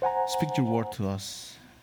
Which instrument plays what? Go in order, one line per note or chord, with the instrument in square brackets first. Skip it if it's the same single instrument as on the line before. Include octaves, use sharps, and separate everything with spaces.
[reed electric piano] C5 F#5 G#5 A#5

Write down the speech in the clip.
speak your word to us,